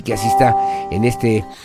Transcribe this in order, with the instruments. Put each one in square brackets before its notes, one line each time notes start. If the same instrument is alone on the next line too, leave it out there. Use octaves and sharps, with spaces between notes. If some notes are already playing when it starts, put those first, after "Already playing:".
[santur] G3 C4 G4